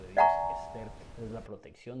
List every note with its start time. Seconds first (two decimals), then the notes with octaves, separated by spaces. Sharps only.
0.17 D5 E5 F#5 G#5 A#5 C#6